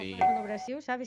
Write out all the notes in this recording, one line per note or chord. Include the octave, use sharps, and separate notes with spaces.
F#5